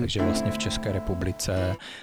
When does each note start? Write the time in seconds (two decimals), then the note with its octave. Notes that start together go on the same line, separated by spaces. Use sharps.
0.19 D3 A3 C4 E4
1.56 E3